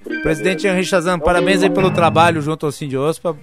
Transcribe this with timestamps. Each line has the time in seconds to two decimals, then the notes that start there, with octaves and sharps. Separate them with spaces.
0.10 D#4 G6 D7
1.34 F3 D4 F#4 C5
1.79 G2 A#2 D#3 G#3 E7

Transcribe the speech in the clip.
Presidente Henrique Chazan, então, parabéns aí pelo trabalho junto ao Sindiospa.